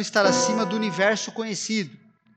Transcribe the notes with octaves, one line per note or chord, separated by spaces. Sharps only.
F3 B3